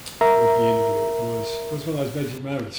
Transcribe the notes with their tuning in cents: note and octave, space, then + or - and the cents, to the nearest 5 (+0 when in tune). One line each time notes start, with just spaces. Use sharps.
A#4 +0 E5 +0 A#5 +0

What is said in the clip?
with the interview. It was it was one of those magic moments.